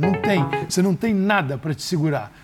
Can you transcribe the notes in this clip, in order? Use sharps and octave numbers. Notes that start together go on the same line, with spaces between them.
F#2 G#4
A4
G#4
C#3 E3
G#4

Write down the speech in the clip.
Não tem. Você não tem nada para te segurar.